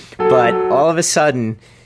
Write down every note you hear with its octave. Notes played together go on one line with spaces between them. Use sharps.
F#3 A4
F#3